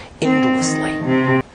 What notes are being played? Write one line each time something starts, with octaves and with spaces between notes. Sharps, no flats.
C4
D#3
C3